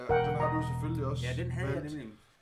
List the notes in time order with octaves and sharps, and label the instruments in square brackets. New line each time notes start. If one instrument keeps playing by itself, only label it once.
[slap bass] E1 [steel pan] A#4 F#5 G5
[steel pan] D#5 A#5